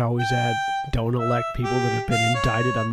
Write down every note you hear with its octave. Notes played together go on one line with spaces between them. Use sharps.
G5
E5
G4
F5
C#5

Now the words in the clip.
always add don't elect people that have been indicted on